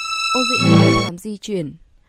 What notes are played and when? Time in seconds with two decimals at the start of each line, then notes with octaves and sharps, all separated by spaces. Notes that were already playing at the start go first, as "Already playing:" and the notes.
Already playing: E6
0.55 A2 E3 G3 C#6